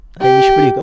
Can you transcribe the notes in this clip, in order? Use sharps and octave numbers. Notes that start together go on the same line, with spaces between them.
G4